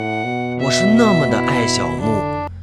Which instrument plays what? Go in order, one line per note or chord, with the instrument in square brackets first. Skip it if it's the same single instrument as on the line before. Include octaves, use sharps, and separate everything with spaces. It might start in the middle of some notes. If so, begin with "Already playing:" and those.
Already playing: [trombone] A2 [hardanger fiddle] F#5
[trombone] B2
[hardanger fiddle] E5
E5
E4
[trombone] D3 [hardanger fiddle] D4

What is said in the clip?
我是那么的爱小木，